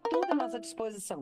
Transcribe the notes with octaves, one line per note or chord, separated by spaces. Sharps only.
A#4
B4
G5
D4
E4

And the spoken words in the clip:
tudo à nossa disposição.